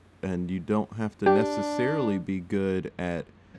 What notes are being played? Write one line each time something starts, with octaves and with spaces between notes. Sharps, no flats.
D4 G4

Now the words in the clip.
and you don't have to necessarily be good at